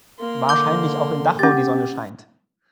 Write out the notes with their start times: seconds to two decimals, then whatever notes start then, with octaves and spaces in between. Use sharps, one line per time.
0.19 A#3 C6
0.49 D3 D6 G6
1.39 C#4 G4 A6